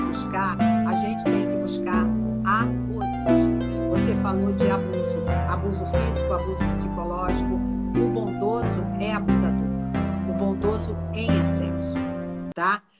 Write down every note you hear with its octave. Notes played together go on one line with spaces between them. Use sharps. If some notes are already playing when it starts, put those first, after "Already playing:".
Already playing: D2 C3 G3 B3 D4 D6
E6
A2 E3 A3 F5
G5
B2 G3 B3 D4 F4 D5
B1 B2 A3
C2 B2 B3
G5
F5
B1 B2 B3 E4 E5
C5
E2 B2 G3 B3
G2 F3 A3 B4
C5
E2 C3 E3 F5
D2 C3 E3 C5
C5
B5
G1 G2 E3 G3 D4 A5
G1 F2 C3 G3 B3
B2 B3 D4 F4 G5
F5
A1 A2 E3 G3
C2 C3 G3 C4
F2 E3 G3 C4 E5
G1 F2 E3
F2 E3 G3 C4 D5
G2 F3 C4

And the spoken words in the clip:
buscar, a gente tem que buscar a origem. Você falou de abuso, abuso físico, abuso psicológico. O bondoso é abusador, o bondoso em excesso, tá?